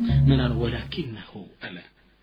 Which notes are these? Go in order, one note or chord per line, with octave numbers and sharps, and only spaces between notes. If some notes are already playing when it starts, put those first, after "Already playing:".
Already playing: A#3
C#2 C#3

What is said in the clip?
ምን አለ? ወላኪነሁ አለ